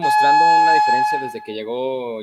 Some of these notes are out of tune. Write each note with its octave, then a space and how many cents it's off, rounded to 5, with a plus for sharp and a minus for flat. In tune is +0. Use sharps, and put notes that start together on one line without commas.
G#5 +40